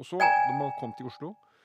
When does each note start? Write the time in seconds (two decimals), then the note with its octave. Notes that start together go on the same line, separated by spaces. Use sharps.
0.20 D5 G5 G#5 A#5